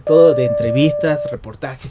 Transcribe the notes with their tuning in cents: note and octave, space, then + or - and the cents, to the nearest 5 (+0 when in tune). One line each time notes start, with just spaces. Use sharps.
D5 +10